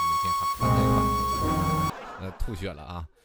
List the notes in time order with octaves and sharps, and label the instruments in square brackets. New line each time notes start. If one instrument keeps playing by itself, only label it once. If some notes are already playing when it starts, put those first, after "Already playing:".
Already playing: [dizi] C#6
[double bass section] C2 A#2 G#3 C4 [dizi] C#6
[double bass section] F#1 F2 D#3